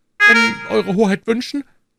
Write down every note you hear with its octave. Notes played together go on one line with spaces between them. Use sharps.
G#4
A#4